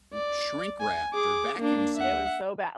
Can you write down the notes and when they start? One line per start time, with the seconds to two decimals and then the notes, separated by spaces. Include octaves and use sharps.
0.13 D5
0.81 G#5
1.14 G#4 D6
1.59 A#3 D4
1.95 E5 F#5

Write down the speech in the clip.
shrink wrapped or vacuum sealed. it was so bad.